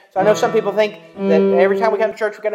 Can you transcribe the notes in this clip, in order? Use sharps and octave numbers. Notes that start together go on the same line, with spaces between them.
E3
G3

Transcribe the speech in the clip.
So I know some people think that every time we come to church, we've got